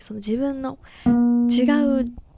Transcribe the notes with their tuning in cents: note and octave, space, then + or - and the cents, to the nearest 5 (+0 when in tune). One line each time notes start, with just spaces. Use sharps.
A#3 +45